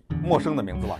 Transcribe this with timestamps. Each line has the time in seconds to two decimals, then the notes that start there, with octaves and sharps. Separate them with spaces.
0.10 D1 E2 D3
0.33 G#3 C#4 D4
0.70 C#2 F#3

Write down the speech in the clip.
陌生的名字了。